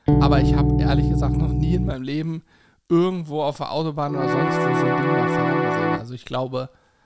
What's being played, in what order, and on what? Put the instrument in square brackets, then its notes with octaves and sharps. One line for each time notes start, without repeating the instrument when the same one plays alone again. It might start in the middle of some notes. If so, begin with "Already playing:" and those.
[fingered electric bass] B1 D3
[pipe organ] E3 D4 F#4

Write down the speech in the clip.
aber ich habe ehrlich gesagt noch nie in meinem Leben irgendwo auf der Autobahn oder sonst wo so ein Ding mal fahren gesehen. Also ich glaube,